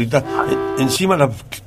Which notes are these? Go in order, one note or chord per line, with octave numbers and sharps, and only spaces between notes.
E4 G4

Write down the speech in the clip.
Y encima la-